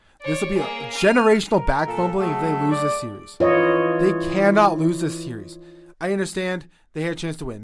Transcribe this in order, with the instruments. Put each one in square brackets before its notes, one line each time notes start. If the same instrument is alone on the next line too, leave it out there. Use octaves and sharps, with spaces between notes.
[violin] C#5 D5
A#3 G#4
F6 D#7
[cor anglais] A#4
[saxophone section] A#2 A4
[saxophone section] F#3 G#4 [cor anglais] A3
[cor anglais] D5
[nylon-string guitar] E3 [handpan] F4 C#5 D#5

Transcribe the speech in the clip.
This will be a generational back fumbling if they lose this series. They cannot lose this series. I understand they had a chance to win.